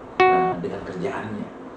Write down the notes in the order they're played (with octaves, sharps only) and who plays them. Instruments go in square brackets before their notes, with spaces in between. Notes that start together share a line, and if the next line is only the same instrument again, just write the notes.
[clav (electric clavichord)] F#4